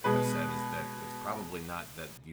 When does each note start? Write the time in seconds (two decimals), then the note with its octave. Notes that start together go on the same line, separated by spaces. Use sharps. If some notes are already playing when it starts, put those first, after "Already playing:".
0.04 B2 G#3 B4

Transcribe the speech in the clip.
have said is that it's probably not that you